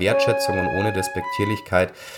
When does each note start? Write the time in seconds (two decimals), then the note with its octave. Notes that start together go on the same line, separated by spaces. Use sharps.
0.08 C#5 G#5
1.21 B5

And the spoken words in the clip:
Wertschätzung und ohne Despektierlichkeit,